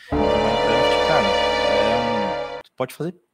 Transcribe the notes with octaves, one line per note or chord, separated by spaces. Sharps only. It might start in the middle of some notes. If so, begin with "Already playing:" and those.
D1 D2 G#3 C#4 D#4 B4 D5 F5